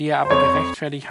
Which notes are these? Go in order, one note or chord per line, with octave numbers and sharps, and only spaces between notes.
C5
F2 C#5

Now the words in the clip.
Die er aber gerechtfertigt